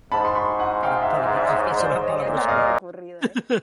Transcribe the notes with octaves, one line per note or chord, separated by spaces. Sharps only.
G#2 A5 B5
C6
B5 C#6
F#5 G#5
F5 G5
E5 F#5
D5 E5
C#5 D#5
C5 D5
C#5 D#5
A#2
D#5 F5